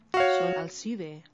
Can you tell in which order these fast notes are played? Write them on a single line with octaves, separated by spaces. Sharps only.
F#4 F5 C#5